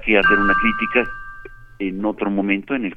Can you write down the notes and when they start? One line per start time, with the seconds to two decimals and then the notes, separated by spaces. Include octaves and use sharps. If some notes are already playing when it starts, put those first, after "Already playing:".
0.23 D6 E6 G6 F7